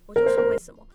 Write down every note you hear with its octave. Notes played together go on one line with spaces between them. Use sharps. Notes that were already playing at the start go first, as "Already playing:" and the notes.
A#4
C5
A#4